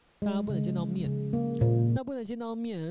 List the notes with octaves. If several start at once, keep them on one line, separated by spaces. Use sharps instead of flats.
G#3
C#3
F3
C#3
A#3
A#2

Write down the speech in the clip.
大家不能见到面，那不能见到面。